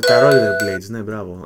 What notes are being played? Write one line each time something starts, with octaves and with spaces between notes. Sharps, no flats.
B4 E5 F#6
F#6
F#6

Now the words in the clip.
Τα roller blades, ναι, μπράβο.